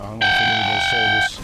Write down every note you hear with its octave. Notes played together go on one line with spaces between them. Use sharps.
F#5 G5